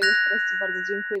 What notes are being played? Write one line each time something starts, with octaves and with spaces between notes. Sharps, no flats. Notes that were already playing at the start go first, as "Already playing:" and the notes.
F#6 G#6 A#6 F7